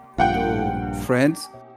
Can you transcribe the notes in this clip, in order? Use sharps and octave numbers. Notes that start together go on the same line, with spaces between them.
A#1 G2 F4 F#5 G5